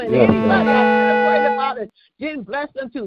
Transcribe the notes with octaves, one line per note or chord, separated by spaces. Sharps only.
A3
B4 G#5